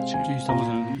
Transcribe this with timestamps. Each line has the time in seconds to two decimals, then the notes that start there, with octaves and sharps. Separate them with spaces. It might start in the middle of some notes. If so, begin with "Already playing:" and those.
Already playing: C3 G#3 C4 F5
0.14 G#5
0.49 A#2 A#3 A#5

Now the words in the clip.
Sí, estamos en